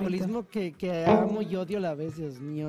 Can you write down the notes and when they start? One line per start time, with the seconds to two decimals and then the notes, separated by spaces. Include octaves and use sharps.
1.07 F3 G#3 A3